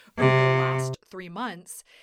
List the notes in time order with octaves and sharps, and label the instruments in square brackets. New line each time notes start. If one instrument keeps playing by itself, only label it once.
[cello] C3